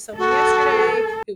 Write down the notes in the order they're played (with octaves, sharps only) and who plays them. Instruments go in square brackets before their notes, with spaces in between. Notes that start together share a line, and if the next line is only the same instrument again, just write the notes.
[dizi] F#4 [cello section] A4